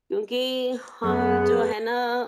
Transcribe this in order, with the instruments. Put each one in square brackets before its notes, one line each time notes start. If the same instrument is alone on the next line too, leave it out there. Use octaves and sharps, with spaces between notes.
[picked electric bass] F#2 [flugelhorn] B3 [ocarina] G#4